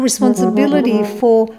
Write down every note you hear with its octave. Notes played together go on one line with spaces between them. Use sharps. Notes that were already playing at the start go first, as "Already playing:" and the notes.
G#3
F#3
G#3
F#3
A#3
G#3